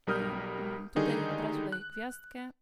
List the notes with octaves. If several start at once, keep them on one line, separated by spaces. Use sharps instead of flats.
B1 G3 A#4 D#6 F6 G6
D3 D#3 G3 D#4 G#4
F#6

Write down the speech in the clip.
No i mm, tutaj od razu daję gwiazdkę.